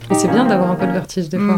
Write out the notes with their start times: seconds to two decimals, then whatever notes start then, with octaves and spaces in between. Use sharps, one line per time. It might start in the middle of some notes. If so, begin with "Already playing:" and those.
Already playing: A#2
0.10 D#4 G4
0.28 D#3 G3 A#3 C#4
0.45 C4
0.63 A#3
0.80 A#3 C#4